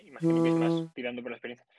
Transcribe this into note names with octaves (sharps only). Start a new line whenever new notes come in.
E3